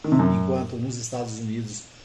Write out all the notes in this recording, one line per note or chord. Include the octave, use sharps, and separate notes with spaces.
D#3
C3
F#2